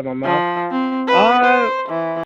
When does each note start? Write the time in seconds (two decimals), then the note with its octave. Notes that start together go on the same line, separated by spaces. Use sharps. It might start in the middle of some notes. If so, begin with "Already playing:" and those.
0.25 F3
0.71 C4
1.08 B4
1.44 C5
1.89 E3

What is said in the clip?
of my mouth. Uh,